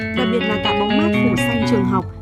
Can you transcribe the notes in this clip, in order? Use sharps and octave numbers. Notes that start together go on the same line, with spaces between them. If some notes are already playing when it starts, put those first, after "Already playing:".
Already playing: A3
F#3
C#4
G#4
G#3
B2
C#4
B2